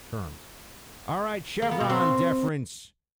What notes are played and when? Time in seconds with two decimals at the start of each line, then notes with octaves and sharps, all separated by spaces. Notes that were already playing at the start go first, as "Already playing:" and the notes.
1.62 A#3
1.71 B3
1.80 B2
1.90 C4